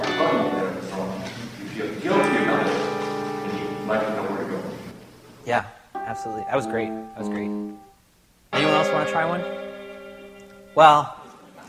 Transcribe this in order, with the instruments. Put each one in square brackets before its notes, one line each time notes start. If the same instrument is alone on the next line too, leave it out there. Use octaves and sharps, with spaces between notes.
[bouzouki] D4 F#4
[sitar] D3 G3 G#3
[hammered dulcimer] G4
[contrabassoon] A2
G#2
[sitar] G3 C4 C#5